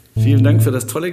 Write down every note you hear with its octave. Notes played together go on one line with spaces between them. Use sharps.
A2